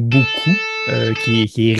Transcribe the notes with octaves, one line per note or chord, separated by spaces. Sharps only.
A4
A4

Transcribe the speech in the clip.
beaucoup, euh, qui, est,